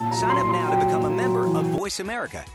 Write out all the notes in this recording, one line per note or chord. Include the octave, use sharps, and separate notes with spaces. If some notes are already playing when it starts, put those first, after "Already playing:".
Already playing: A#2 A5
A#5
F#3
C6
A#2
C6
F#3 G5
A#2
F#3
E3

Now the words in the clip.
Sign up now to become a member of Voice America.